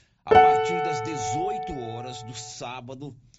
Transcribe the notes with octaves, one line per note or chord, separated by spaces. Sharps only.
A4 F#5